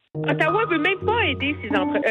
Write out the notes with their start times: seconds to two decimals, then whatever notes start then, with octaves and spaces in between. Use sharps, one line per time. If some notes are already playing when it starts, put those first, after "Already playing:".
0.15 D#3
0.48 D#6
1.02 F#2
1.40 C#7
1.70 D4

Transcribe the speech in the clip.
Ottawa veut même pas aider ces entreprises.